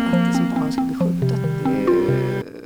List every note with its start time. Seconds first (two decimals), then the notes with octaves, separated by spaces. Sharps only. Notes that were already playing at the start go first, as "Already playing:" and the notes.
Already playing: A#3 C4
0.13 F3
0.35 C4
0.56 C4
0.78 C4
1.01 F3
1.22 C3 G3
1.44 D#3
1.65 C4
1.87 F4
2.09 C3